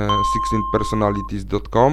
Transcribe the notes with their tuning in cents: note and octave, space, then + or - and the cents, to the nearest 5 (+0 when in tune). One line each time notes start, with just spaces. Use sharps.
C6 +20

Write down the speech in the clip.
16personalities.com.